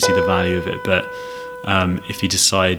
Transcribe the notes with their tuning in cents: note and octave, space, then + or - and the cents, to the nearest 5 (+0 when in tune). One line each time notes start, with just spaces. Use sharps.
B4 +10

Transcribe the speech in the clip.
see the value of it," but um, if you decide